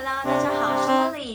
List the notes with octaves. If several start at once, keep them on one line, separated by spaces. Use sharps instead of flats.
C3 D4
C3
C3
C4